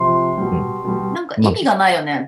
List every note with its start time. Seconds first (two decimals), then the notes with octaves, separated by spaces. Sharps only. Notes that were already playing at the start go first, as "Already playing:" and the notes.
Already playing: C3 F3 C6
0.38 B2 G3
0.84 B2 G3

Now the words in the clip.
ん。うん。なんか意味がないよね。